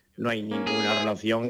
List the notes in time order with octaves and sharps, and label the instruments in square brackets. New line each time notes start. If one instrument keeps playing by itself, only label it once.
[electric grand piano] A#3 C#4
[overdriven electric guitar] G#4
[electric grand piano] C5 E5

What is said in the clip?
no hay ninguna relación.